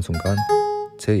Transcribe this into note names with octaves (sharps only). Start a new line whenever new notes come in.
F5
C#5
G#5
G#4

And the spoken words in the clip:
순간 제